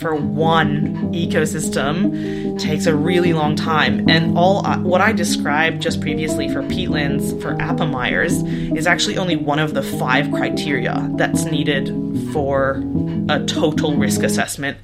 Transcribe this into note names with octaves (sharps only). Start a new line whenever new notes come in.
D#3
G#2
G3
G#2
E3
G2
G#3
G2
G#3
D#3
D#4
G4
G3
G2
C#4
G4
E3
G#2
A#3
G#2
E3
G#2
G#3
G#2
G3
G#2
C#4
E4
D#3
G2
A#3
E4
C#3
D#2
E3
G#3
G#3
D#3
B3
D#3
G3
E3
B3
D#4
A#3
D#3
D#4
A#4
G#3
D#3
C#4
E4
G3
D#3
C#4
E4
E3
C#3
G#3
C#4
B2
E2
A#3
C#4
E3
G#2
A#3
D#4
E3
G#2
G#3